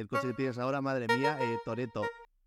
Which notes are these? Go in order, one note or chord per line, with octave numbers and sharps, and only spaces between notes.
C#4
A#4
A#4
A#4
A#4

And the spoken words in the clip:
el coche que tienes ahora, madre mía, eh, Toreto.